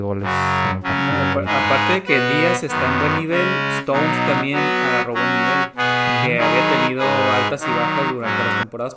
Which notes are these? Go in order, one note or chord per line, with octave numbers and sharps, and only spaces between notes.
F#2 C#3 F#3
C#3 F#3 C#4
G#2 G#3 D#4 G#4 B4
B2 B3 F#4 B4
F#2 D#3 B3
C#3 G#3 C#4
B2 F#3 D#4
F#3 B3 F#4 B4
F#3 C#4 F#4
B2 B3 G#4 B4
D#3 F#3 D#4 G#4 B4
G#2 G#3 D#4 G#4 B4
D#3 F#3 D#4
G#2 F#3 C#4 F#4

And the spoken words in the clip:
goles en un partido. aparte de que Díaz está en buen nivel, Stones también agarró buen nivel. Que había tenido altas y bajas durante las temporadas